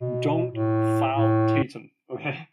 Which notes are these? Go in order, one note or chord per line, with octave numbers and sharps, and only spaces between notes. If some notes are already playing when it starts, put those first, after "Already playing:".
Already playing: B2
A2
A2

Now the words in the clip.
don't foul Tatum，OK？